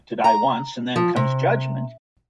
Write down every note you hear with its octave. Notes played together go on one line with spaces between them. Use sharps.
A#5
F3
C3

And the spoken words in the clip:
to die once, and then comes judgment.